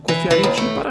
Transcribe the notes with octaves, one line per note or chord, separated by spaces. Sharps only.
E3
E3
D#2
A3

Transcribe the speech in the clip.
confiar em Ti para